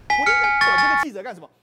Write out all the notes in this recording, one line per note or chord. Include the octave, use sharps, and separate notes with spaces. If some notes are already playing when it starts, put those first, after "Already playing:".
G#5 B6
F6 C#7
G#5
C#6 A6
G#5 A6